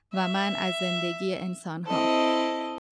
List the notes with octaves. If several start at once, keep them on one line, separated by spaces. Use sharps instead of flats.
E5
C4 E4 A4 D#5